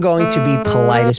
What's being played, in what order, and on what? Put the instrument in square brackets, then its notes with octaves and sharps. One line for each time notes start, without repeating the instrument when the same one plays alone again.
[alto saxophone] A3
G#3
A#3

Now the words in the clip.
going to be polite as